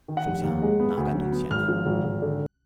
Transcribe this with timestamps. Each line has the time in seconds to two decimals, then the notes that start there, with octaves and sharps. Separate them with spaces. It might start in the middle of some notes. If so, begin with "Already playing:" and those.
0.08 D#3
0.17 F#5
0.26 F1
0.43 D#2
0.62 G#3
0.80 B3
0.97 D2
1.15 F#3
1.32 B3
1.50 G#1 F6
1.68 F3
1.86 G#1
2.04 G#1
2.22 D3